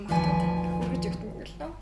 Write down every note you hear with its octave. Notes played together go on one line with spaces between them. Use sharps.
D2 A#2 D#3 F3 B4 G#5